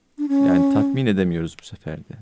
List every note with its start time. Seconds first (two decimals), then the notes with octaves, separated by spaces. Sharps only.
0.18 D4
0.28 C#4